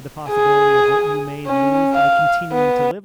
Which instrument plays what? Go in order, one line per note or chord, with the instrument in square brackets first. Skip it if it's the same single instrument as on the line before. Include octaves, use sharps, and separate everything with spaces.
[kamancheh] G#4
C#4
F5
B3